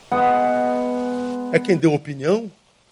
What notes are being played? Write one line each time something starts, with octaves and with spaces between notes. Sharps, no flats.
G#3 B3 F#5